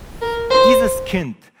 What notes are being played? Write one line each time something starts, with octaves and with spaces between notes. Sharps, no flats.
A#4
C5